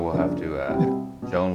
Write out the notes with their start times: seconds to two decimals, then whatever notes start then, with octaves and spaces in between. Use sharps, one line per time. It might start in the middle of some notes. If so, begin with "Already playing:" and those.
0.13 F#2 C#3 F3 A#3 D4
0.67 B2 G3 C4 E4
1.22 B2